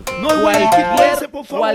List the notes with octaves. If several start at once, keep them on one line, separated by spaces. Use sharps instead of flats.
C4
D#4
A3
F3
F4